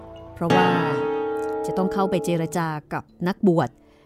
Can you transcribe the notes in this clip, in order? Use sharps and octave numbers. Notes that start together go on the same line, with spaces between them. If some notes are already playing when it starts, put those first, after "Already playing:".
D#3 C#4 A4 D#5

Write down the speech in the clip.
เพราะว่าจะต้องเข้าไปเจรจากับนักบวช